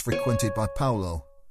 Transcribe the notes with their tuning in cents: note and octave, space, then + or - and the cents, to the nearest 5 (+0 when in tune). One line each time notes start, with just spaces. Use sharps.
C#5 +0 G#5 +15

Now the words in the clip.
frequented by Paolo,